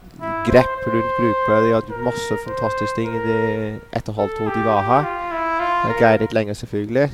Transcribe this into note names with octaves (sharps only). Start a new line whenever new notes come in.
E4
C5
C5
A#4
C5
A#4
A4
G4
G4
F4
E4
F4
A#4